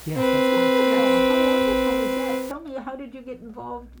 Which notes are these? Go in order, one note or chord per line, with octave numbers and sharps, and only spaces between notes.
C4 B4